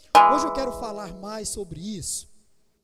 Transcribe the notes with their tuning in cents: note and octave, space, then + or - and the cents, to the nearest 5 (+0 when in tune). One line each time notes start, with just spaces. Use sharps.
E3 +0 G#3 -10